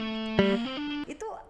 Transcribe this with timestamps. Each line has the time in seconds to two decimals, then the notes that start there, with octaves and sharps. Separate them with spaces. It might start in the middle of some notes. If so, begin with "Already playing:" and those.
Already playing: A3
0.39 G3 A3
0.52 A#3
0.65 C4
0.77 D4